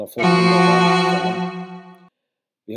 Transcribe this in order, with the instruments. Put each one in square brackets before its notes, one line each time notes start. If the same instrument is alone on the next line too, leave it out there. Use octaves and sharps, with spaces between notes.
[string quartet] F3 F#4